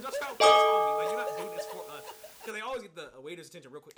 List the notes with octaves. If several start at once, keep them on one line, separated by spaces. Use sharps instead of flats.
A4 D#5 G#5 D6 D#6